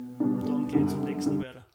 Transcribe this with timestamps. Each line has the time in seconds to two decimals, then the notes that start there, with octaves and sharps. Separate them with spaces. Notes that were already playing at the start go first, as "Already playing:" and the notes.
Already playing: B2
0.20 B2 G3 D4
0.73 F#2 D3 G3
1.26 D3 G3